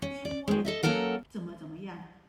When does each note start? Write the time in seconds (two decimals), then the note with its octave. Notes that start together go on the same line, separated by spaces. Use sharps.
0.02 C#4
0.25 D5
0.48 D#3 G#3
0.65 A4 D#5 E5
0.83 F#3 A#3 C#4 A4 A#4 F#5